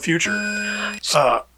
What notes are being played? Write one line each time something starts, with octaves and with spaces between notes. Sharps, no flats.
G#3 F#6 G6 D#7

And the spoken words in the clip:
the Future? Uh,